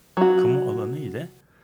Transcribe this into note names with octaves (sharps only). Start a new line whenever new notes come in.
F#3 F#4